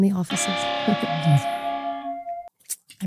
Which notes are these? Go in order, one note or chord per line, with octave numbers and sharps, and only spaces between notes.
C#4 D5 F5